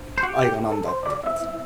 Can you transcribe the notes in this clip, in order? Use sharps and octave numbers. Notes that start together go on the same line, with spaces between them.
C5
F#4
G4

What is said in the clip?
愛がなんだって